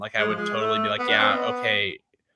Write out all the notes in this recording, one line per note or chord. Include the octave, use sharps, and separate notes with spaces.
G#3
F3
G#3
A3
B3
D4
C4
B3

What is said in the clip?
Like I would totally be like, yeah, okay,